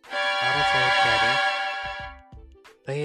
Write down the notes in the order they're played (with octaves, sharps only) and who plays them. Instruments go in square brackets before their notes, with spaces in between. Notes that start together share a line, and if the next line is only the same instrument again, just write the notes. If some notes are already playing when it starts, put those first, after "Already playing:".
[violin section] D5 G5 B5 C#6 F6 G#6